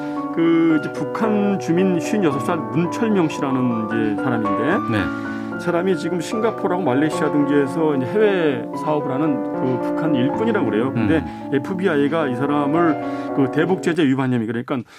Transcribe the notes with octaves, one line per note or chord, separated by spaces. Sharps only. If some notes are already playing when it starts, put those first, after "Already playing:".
Already playing: D3 B3 D4 F6
C#4 C#6
D3 D6
B2 F6
B3
B2
B2
D4
B2
A2 C#6
A3 C#6
D4 B5
F3 F6
B5
B3
C#6
F3
D6
D3 F#6
B3 F6
D4 C#6
A2 D6
C#4 F6
A2 F#6
F3 F6
D4
F6
F3
B2 D6
D4
B2
F3 C#6
C#4
F3
F3
D4
F3
C#3 B5
B3
D4
F3
D4
F3
G#5
A2 A5
C#4
A2
A2 G#5
D4
A2
A2
B3
D4
B2 F5
C#4
B2
C#3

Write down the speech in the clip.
그 이제 북한 주민 56살 문철명 씨라는 이제 사람인데 네. 사람이 지금 싱가포르하고 말레이시아 등지에서 이제 해외 사업을 하는 그 북한 일꾼이라고 그래요. 근데 음. FBI가 이 사람을 그 대북 제재 위반 혐의 그러니까